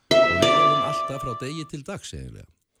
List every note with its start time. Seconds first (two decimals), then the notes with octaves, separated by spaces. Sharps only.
0.11 E5
0.42 D5